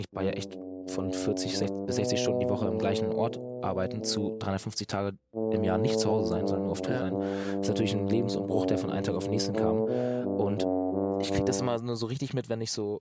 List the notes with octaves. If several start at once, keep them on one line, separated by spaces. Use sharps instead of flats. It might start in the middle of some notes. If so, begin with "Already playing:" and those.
G2
F#2
F#2
G2
B2
A2
B2
A2
A2
A2
G2
F#2
G2
G2
F#2
G2
G2
A2
B2
G2
F#2
G2
G2